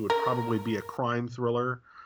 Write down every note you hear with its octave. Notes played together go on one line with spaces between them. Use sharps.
A#4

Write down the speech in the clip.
Would probably be a crime thriller